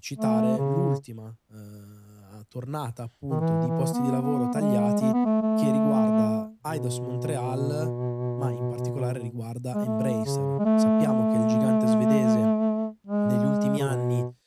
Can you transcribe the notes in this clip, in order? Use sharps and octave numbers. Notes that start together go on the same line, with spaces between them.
A3
C#3
D#3
E3
E3
B3
B3
A3
G#3
A3
B3
A3
A3
B2
G#3
A3
C#3
G#3
A3
A3
G#3
C#3
B2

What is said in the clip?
citare l'ultima eh, tornata appunto di posti di lavoro tagliati che riguarda Eidos Montreal, ma in particolare riguarda Embracer. Sappiamo che il gigante svedese negli ultimi anni